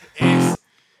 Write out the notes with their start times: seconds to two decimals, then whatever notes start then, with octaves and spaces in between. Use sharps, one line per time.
0.21 C3 F3 C4